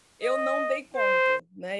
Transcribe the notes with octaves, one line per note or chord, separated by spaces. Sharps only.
D#5
C5